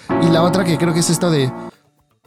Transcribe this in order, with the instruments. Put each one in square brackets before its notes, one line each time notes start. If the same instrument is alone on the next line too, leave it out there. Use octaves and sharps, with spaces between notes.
[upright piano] A#1 A#2 F#3 C#4 E4